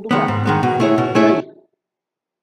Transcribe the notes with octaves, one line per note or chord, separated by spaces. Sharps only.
D#3 G#3 B3
G#2
D#3 G#3 B3
B2
A3 E4 G#4 C#5
B2
A3 E4 G#4 C#5